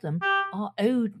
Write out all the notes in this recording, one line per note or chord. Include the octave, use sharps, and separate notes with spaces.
G4